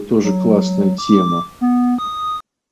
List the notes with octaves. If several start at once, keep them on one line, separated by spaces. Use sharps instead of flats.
F#3
D6
B3
D#6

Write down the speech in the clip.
тоже классная тема.